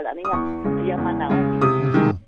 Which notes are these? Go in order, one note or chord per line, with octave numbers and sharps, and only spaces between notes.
D#6
E2 C#6
C#3 G#3
E2
C#3 G#3
C3 D#6
D#3 G#3